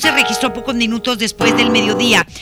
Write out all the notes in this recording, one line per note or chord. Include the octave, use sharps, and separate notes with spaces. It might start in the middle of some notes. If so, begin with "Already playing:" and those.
G#4 A#4 D#5 E5 F#5
G2 B2 A#3 C4